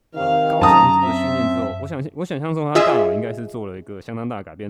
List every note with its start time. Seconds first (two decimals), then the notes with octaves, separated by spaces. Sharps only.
0.15 C3 D#3 F5
0.61 F#2 A5 A#5 D#6
1.03 C4 E5
2.75 F4 G#4 D#5 E5